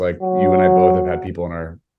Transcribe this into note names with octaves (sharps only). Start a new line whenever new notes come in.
F#3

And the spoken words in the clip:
Like you and I both have had people in our